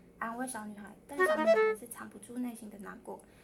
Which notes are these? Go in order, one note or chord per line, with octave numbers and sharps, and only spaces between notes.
F#4
D#5
D#4
E5
A4